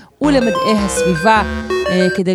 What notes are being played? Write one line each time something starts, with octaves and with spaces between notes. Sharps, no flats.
A1
C5
C6
C2
B4
G6
D2
F#4
D5
G6